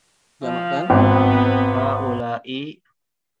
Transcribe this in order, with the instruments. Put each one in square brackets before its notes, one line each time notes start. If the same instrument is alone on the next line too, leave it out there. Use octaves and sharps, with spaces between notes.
[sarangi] F3
[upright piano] G#1 [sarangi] B3 [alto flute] C4